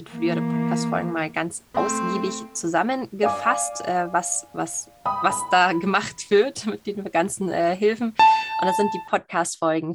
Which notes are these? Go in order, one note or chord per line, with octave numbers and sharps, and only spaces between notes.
E3 A#3
A3 C4
D5 F5 G#5 D6
G5 B5 D#6
B5
A5